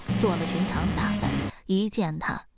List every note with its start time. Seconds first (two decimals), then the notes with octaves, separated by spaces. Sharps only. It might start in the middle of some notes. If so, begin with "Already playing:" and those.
0.08 A#2 F#3 G#3
0.74 A1 D#2
1.01 G#3
1.21 C#2 G2 C3 C#4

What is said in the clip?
做了寻常打扮，一见他。